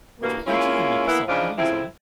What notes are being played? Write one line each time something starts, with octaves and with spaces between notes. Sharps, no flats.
D2 G2 B2 E3 A#3
G#3 A#3 C#4 E4 F4
E3 A#3 B3 E4
C#3 E3 F3 D4 D#4 F4
F2 C#3 F3 C4 E4